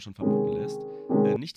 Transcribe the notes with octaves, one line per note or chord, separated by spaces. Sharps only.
C3 D#3 G#3 C#4
C3 D#3 G#3 C#4